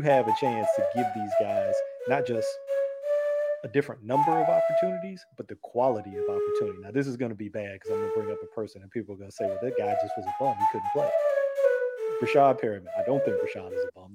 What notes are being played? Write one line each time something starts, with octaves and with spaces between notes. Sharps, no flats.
G#5
A5
G#5
E5
C#5
D5
F#5
F#5
E5
E5
D5
C#5
B4
C#5
C#5
D5
A5
G#5
F#5
E5
F#5
G#4
A4
E5
D5
B4
F#5
E5
F#5
G#5
G#5
A5
G#5
D5
E5
D5
C#5
C#5
B4
A4
E5
D5
C#5
B4
A4
B4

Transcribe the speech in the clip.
have a chance to give these guys not just a different number of opportunities, but the quality of opportunity. Now, this is going to be bad because I'm going to bring up a person and people are going to say, well, that guy just was a bum. He couldn't play. Breshad Perriman. I don't think Breshad is a bum,